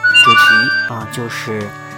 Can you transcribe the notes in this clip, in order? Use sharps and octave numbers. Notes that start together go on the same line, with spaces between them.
F#6
F7
D6
F#6
G6